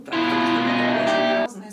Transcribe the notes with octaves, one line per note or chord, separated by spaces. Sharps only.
B2 E4 F4
D#5
D#4 D5 E5
G4